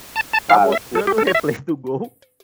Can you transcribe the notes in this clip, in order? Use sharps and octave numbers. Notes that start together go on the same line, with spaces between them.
A5
A5
F5
E5
A4
G4
A4
C#5
E5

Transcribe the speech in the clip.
tá Cara, mostrando o replay do gol.